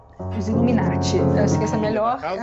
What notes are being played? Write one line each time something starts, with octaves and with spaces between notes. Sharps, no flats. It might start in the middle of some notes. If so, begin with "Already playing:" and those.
F#2
C#3 F3 A3 C4
F#2
C#3 F3 A3 C4
D#3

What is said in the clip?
os Illuminati. Eu acho que essa é Família melhor.